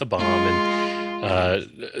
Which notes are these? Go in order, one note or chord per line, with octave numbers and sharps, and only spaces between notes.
G#3 F4